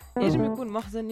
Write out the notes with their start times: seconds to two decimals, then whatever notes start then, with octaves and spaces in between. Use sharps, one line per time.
0.16 B3
0.22 G3
0.28 D#3
0.34 B2
0.39 A3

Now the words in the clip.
يجم يكون محزن